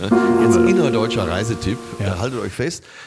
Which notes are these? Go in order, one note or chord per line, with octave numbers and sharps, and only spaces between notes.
A#3 F4 F#4